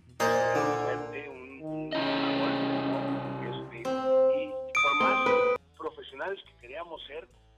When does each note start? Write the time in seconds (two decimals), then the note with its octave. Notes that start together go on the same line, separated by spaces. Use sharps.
0.20 A#2 C5 D#5
0.55 D3
1.60 D#3
1.92 C3 C#4 E4 D#5
3.85 C4
4.75 D#6 D7
5.00 C4
5.26 B4